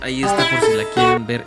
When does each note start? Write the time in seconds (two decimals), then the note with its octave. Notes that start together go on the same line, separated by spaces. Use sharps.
0.23 G3
0.38 E4
0.62 A4
0.97 F#4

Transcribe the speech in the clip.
Ahí está por si la quieren ver.